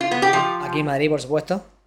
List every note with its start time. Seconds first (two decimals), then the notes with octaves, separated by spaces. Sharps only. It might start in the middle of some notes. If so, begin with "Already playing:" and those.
0.01 F4
0.11 B3
0.22 G4
0.33 F3